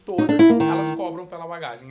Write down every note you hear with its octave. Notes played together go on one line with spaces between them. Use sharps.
D#4
D4
E4
A#3
D#3